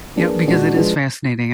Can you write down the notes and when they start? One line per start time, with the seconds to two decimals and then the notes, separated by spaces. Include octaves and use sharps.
0.16 A#3 D4 G#4 B4
0.46 A#2 G#3 D4 F#4
0.76 F3 G#3 D4 G#4 B4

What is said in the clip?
Yeah, because it is fascinating.